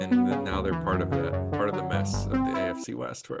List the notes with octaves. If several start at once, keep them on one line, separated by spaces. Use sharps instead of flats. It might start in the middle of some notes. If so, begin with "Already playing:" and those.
Already playing: F#3
B3
C#3
D2
E3
F#2
C#3
F#2
D3
F#3
G2
G1
C4
E4